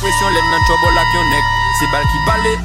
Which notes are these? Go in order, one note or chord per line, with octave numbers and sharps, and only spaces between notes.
A#5 B5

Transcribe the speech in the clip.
presyon lè nan chobo lak yon ek Se bal ki bale,